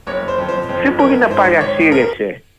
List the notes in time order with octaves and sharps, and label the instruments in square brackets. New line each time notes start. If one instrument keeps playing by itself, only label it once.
[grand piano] F#1 C#5
F#1
C5
F2
C5
F2
F2 C5
F#1
F2 A#4
F2
G#2 C5
G#1
G#1 C#5
G#1
A#4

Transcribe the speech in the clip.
δεν μπορεί να παρασύρεσαι